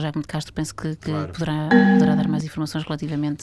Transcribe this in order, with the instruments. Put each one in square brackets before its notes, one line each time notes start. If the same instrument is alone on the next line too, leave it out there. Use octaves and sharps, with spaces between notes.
[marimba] G3 A#4 [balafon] B3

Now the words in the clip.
Jacomo de Castro penso que, que claro. poderá, poderá dar mais informações relativamente.